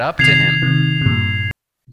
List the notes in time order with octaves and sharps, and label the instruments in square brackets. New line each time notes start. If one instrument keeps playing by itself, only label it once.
[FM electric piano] C3 D#3 [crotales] G#6 C7 F7
[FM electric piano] C3 D#3
C3
G2 A#2